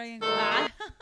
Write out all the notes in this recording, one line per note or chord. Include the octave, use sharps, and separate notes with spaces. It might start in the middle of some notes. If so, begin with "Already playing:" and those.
E2 D#3 F#3 A3 A4
G#4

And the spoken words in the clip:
a alguien como... Ah,